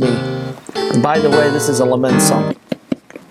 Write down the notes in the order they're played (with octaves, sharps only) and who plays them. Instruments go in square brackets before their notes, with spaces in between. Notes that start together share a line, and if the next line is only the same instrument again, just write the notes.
[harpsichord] D#2 C3
A3 G4
[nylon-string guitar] G#3 E4 [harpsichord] A#3
[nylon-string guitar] A#2 G#4 A4 [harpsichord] E4 F#4 B4
[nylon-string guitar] D3 D4 D#4 [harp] D#3 G3 [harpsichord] C4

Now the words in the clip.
me. By the way, this is a lament psalm.